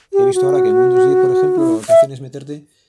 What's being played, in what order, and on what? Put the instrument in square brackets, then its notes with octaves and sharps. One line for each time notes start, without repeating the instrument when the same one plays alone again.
[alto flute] G4
F#4
E4
E5